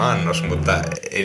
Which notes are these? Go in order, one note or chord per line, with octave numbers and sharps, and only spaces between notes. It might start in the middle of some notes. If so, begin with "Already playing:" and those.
Already playing: E3
E2 D3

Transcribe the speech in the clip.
annos, mutta ei